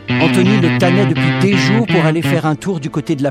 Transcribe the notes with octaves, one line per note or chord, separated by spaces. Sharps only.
B2
C3
B2
C3
B2
C3
C3
C3
E3
D#3
C#3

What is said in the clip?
Anthony le tannait depuis des jours pour aller faire un tour du côté de la